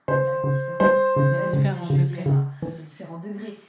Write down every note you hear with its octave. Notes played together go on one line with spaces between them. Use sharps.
C#3 C5
C#3
G3 C5
C#3
C#3
C#3
C#3
E3